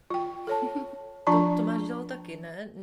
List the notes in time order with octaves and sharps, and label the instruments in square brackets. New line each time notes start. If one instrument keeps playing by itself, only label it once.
[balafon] F4 G5
A4 C#5 A5
F3 D4 F4 D5 A5 A#5